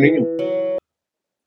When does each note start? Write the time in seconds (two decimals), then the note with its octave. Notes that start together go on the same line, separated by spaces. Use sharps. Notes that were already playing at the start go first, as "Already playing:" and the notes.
Already playing: E3
0.39 F#3